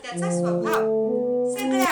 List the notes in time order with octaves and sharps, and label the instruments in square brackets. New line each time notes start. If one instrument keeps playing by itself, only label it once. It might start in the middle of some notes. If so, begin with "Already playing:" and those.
[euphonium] F3
A3
B3
C4